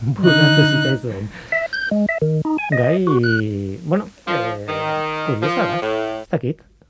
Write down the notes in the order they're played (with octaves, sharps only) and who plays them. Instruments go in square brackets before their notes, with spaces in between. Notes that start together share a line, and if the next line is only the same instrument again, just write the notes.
[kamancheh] D#4 F#6
[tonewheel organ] E5
G6
G#3
E5
D#3
D#4
G#5
D#5
F#4
F#6
[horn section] F3
D#3
F3
A2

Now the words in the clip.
bururatu zitzaizuen gai, bueno, e, kuriosa da, ez dakit.